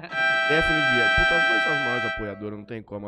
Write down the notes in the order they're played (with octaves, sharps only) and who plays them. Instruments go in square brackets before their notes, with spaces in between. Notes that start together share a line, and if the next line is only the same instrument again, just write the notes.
[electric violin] E5 G5